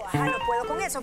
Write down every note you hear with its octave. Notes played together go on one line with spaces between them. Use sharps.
D3
C5
A#5
A4